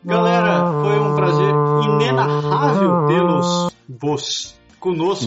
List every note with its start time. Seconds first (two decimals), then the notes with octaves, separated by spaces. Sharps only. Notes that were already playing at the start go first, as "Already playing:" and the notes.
0.05 F3
0.73 D3
2.07 C3
2.25 D3
2.42 D3
2.58 D3
2.75 G3
2.88 F3
3.02 D3
3.15 F3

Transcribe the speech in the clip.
Galera, foi um prazer inenarrável tê-los vos conosco.